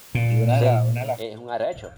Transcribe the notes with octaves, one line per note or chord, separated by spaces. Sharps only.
A#2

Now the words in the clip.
Y una de, Sí, la- una de las es un arrecho.